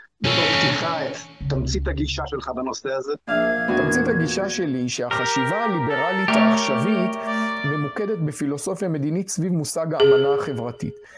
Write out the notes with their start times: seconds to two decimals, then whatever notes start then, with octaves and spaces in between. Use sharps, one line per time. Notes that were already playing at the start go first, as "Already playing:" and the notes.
0.24 C#4 A4
1.41 C#2
3.28 A#1 D4 E5 F5 G#6
3.68 E2 A#2 B3 D4 F#4
5.11 G4 A#4
5.89 A4
6.28 A3 G4 A#4 C#5 D5
7.27 D5
10.00 G#4